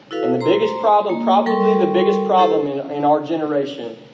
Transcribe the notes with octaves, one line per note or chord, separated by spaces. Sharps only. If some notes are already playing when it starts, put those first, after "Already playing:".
E4 F#4 A4 B4 F5
C5 A#5 C6
A#3
G3 A4 A#4 G5 C6 C#6
E4 G4 A4 C5